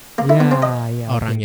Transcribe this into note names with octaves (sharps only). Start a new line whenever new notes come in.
A#3
E4
B3
C4
D#5